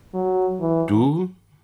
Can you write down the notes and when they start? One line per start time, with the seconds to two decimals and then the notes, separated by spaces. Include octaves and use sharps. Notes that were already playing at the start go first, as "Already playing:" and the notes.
0.14 F#3
0.61 E3